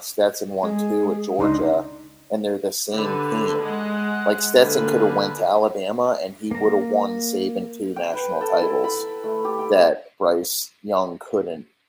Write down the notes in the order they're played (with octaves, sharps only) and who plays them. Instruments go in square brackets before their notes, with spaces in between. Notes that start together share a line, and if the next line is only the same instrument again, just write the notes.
[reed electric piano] G#3 [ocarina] G#4
[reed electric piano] C#2 D4 C6 [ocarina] D#4
[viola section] D3 G4 B4
G#3 F#5
D3 A#3 G#4 B4
[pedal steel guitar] A#3 A#5
[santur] G5
B4
A4
E4
B5
A3
G4
G5